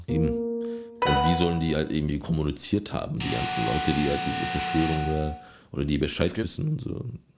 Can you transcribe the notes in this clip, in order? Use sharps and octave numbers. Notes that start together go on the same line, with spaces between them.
A#3
B4 F#5
F2 A#2 F#5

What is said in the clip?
eben. Und wie sollen die halt irgendwie kommuniziert haben, die ganzen Leute, die halt diese Verschwörung da oder die Bescheid Es gibt- wissen und so.